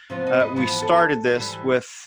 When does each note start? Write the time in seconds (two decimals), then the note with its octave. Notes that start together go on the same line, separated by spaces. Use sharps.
0.10 C3 F3 B3
0.27 D#4
0.40 B4 D#5
0.56 E3 F3 B3
0.82 A4
1.36 E3 G3